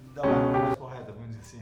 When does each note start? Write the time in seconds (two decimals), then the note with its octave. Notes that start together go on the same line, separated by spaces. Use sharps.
0.23 C#2 B2 C#4
0.54 G4